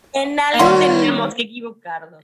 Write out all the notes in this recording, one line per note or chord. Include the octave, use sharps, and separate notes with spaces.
D#3 G3 C#5 F#5 C6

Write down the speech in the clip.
En algo teníamos que equivocarnos.